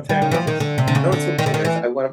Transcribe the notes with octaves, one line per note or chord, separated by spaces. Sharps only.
G3
D#3
E3
F3
D#3
D3
C3
D3
C#3
D3
D#3
D3
D#3
E3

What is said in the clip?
time with this. No, it's okay. It's, I want,